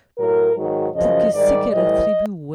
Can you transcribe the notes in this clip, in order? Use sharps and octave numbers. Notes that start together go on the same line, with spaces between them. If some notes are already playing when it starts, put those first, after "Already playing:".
A2 F#3 A#4
G#2 D#3 F#3
F#2 C#3 F3 D#5
G#2 D#3 G3 D5
A2 E3 G3 D#5